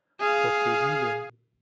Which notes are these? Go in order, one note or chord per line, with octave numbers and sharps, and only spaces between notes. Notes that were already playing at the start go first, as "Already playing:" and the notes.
G#4 F5